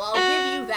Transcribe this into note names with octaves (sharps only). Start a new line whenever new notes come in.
F#4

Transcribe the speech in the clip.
I'll give you that.